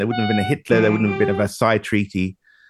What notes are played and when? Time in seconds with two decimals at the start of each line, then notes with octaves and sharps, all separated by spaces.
0.10 F#5
0.69 F3 G#3 D7
1.07 G4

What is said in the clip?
There wouldn't have been a Hitler. There wouldn't have been a Versailles Treaty.